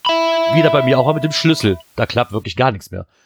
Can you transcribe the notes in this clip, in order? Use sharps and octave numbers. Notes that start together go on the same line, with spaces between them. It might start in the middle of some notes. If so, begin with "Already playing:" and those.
E5 B5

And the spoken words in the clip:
Wieder bei mir auch mit dem Schlüssel. Da klappt wirklich gar nichts mehr.